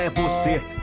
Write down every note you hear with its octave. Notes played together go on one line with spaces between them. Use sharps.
F3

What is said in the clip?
é você.